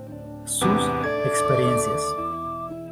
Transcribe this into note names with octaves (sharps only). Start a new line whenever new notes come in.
E2 C3 B3 D6
A3 D5 G#6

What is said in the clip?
sus experiencias.